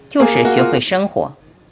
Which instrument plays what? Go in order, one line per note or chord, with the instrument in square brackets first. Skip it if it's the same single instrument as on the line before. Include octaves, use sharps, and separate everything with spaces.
[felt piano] A#3 [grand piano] G#4
[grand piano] G#4
[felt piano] A#3 [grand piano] F#4
[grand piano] F4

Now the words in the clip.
就是学会生活。